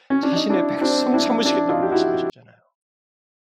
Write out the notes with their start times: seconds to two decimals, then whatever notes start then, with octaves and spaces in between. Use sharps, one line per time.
0.10 C#4
0.23 D4
0.36 D#4
0.50 D4 E4
0.81 C4 D4
1.14 D4 E4
1.45 D4 E4
1.69 D#4 F4
1.83 G4
1.92 E4 F#4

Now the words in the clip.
자신의 백성 삼으시겠다고 말씀하셨잖아요.